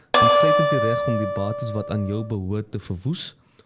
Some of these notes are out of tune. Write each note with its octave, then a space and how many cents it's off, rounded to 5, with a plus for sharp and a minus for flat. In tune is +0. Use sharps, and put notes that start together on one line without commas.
D5 -10